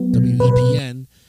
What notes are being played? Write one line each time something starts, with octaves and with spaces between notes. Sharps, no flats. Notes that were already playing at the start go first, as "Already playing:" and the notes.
Already playing: F#3 B3
B2
B2 B4